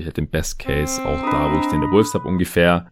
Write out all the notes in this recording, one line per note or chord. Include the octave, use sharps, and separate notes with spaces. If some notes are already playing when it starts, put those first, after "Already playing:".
C4
D4 B4 D#5 A#5 D#6